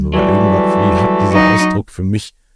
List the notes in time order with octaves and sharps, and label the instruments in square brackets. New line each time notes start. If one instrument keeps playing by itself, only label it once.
[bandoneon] E3 [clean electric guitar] F#3 G3 [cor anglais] A3
[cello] F#3 D#4 [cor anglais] F#4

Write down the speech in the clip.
So, weil irgendwann, wie hat dieser Ausdruck für mich